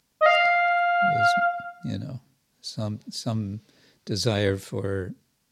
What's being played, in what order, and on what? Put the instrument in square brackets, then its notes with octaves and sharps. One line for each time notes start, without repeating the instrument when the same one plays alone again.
[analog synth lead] D#5
F5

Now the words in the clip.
It was, you know, some some desire for